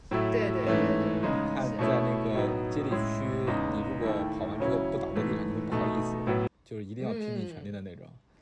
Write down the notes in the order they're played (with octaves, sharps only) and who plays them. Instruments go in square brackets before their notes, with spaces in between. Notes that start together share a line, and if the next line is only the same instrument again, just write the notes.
[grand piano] A2 F#3 A3 E4
G#2 E3 A3 C#4
C#3 G#3 D#4
B2 A3 C#4 E4
A2 F#3 B3 D#4
A2 G#3 C#4 E4
E2 C#3 G#3 D#4
D#2 D#3 A3 E4
C#3 F#3 C#4 E4
G#2 E3 A3
B2 A3 D#4
A2 F#3 B3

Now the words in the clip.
对对嗯对对对，你看在那个接力区，你如果跑完之后不倒在地上，你都不好意思，就是一定要拼尽全力的那种。